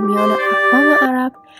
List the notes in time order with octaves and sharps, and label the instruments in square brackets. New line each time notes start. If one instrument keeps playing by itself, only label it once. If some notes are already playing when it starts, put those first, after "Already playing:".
Already playing: [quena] G4
[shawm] C5
D5